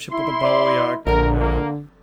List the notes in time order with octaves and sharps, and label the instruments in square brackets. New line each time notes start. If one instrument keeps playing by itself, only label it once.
[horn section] E4 C6
[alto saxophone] D5
[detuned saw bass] A#1 [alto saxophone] D3 [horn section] A#4
[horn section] A#3